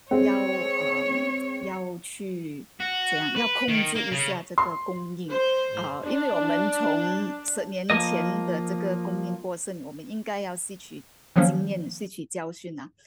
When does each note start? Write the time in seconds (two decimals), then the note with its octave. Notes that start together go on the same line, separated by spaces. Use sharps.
0.11 G#3 C4 C#5
2.80 F#4
3.36 B4
3.68 D#3
3.96 A#3
4.12 C#3
4.58 C6
5.30 C5
6.05 D4
7.90 F3 A#3 D#5
11.36 D#3 F3 F#3 A#3 C#4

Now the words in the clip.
要嗯要去怎样，要控制一下这个供应啊，因为我们从十年前的这个供应过剩，我们应该要吸取。经验吸取教训啊，